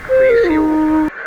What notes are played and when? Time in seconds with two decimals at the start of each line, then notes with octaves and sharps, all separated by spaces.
0.09 C5
0.30 A#4
0.44 F4
0.49 D#4